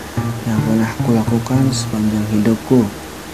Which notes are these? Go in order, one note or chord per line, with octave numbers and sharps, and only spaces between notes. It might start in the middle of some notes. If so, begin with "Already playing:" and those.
A#2
D3
C#3
A#2
A#2